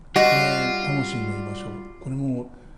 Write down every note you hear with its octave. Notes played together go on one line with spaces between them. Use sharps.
G3 F4 F#4 D#5 F#5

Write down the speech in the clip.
これ「魂の居場所」これも